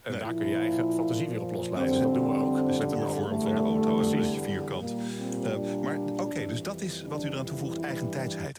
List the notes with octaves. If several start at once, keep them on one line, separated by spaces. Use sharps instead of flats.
A#2 F3 E4
F2 D3 G3 C4
E2 D3 G3 A3
A#2 G3 A#3
C4
D4
F2 E3 G3
D4
E4
G2 E3 G3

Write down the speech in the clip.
En Nee. daar kun je je eigen fantasie weer op loslaten. Nee, dus dat doen we ook. Dus met de oervorm van de auto, een beetje vierkant. Eh, maar oké, dus dat is wat u eraan toevoegt, eigentijdsheid